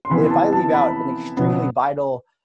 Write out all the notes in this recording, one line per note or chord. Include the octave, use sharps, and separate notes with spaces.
C6
C3 E3 B3 B5
A5
A5
B5
B2 F#3 B3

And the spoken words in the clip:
if I leave out an extremely vital